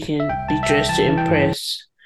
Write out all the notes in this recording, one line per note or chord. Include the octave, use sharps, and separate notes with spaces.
E5
C2 G5
C2 A5
E5
C2 G5
E3 A5
E3
G5
G2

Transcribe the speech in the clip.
can be dressed to impress